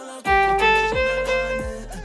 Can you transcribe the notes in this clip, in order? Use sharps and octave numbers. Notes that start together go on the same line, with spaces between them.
G4
A4
C5
C5